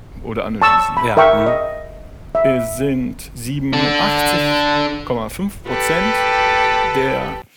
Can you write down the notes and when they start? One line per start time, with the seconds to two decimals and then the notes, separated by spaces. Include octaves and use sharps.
0.62 A5 C#6 E6
0.97 B5
1.17 A#4 E5 G5 C#6
1.46 D#5
2.35 E5
3.73 D4 A4
5.68 G4 A4 B4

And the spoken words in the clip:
oder analysiert. Ja, hm. Es sind 87,5 Prozent der